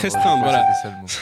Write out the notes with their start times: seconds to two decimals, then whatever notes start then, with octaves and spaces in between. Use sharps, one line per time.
0.14 G5
0.43 F#5
0.54 G5